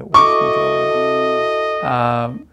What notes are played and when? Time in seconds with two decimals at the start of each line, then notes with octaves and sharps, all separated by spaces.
0.14 E4 F#4 A4 D#5 C#6 D6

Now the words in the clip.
it was, majority. Mm. Um,